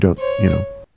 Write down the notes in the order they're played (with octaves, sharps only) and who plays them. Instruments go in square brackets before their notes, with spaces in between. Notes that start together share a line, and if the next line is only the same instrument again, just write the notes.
[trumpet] C5 [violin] C#5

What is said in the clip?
don't, you know,